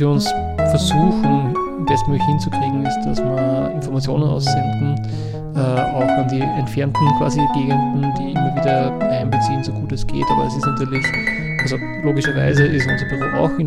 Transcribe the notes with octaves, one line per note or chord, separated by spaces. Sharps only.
G#3
F#5
E2
D#3 E5
F#3
G#5
A3
C#4 G#5
F#4
C#6
C#4
G#2 A5
F#3
A5
G#2
C#4 G#5
A3
F#5
A3
F#4 E5
C#4 E5
F#4
C#3
C#3
C#3
A2 F#5
A2
A2
D#3
D#3
C#4
B2 F#5
C#4 E5
F#5
B2
D#4 G#5
A2
A2
B5
B3 A5
B3
A5
B3
C#3 G#5
C#3
G#5
F#3
E3 F#5
E3 E5
F#5
B3
G#3 E5
A2
G#5
E4
G#2
G#2
D#4
B5
A3 A5
B2
E6
B2
D#3 C#7
B6
C#7
A3
B6
D#3
B2 B6
D#4
D#4
C#3 G#6
F#2
A6
F#2
B6
G#3 A6
C#4
D#6
C#4